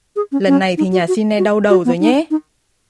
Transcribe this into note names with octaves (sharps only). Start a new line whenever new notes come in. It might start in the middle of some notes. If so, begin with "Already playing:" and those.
G#4
C#4
C#4
D#4
F#4
F#4
F#4
F#4
B3
D#4
D#4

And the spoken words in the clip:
Lần này thì nhà Sine đau đầu rồi nhé.